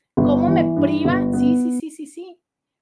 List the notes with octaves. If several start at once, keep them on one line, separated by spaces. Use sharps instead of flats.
G1
E3
G2
G1
B3